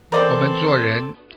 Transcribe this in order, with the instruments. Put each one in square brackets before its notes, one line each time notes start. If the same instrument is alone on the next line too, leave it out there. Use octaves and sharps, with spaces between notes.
[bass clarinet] E3 [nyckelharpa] C4 A4 [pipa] A#4 D#5 G5 [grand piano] C5 D5